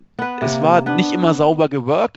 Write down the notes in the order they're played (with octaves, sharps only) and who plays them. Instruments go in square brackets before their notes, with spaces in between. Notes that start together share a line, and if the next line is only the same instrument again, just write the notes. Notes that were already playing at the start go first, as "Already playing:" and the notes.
[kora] B3 B4
[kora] C3 [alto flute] A#3
[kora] B3 B4 [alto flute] D4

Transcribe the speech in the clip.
es war nicht immer sauber geworkt.